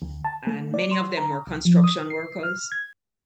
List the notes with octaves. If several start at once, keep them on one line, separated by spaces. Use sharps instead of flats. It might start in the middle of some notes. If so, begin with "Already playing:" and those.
D2
A5
A3
D5
C6
A#5
C2
F3
D#6
C7
F6
G#6